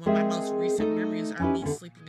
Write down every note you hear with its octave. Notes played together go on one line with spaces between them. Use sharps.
G#3 C4 G#4 A#4 C5 E5
A3 D#4 A4
C#4 D#4 E4 G4 B4
D3 B3 C#4